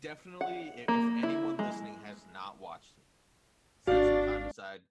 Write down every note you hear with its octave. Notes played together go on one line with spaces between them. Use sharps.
F#5
A#3
E4
G#3
G#1 D4 F#4 D5 F5